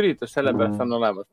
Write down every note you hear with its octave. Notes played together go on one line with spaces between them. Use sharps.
A2
B2
G#2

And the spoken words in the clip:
üritus, sellepärast on olemas